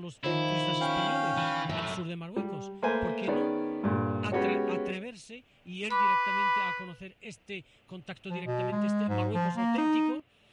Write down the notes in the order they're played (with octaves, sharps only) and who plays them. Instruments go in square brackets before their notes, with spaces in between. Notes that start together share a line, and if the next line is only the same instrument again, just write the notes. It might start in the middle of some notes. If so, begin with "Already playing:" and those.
[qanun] D#3 F3 C#5 [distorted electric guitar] E4
[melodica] C#4 F5 G5
[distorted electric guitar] E3
[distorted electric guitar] F#2 A2 [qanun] E5
[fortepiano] G3
A3 A#3 B4 C5 E5 G#5
D#3 B3 C#4 G#4 D5
G2 A#2 D3
G#3 B3 C#4 F#4 G4 C#5
[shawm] B4 [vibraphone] B5 D6
[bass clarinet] F3
B2
G#3
G#2
F3
A#3
D#4